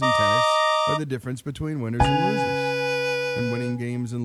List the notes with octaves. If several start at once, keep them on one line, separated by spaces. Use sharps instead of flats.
D#5 A#5 D6
C#3 B4 G#5 F7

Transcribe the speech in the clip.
in tennis, are the difference between winners and losers, and winning games and